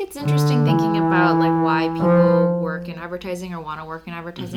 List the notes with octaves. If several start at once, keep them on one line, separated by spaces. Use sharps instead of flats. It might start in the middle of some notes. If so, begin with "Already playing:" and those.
D3
E3
F3